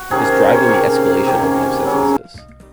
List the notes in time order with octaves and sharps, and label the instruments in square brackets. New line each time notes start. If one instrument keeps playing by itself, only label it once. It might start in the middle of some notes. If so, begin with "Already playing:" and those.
Already playing: [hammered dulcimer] F#4
C3 D#3 A#3 C#4 G#4
A#4
C5
C#5
C3 D#3 A#3 C#4 F5
C3 D#3 A#3 C#4
C#3 F#3 C#4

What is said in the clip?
is driving the escalation of life sentences.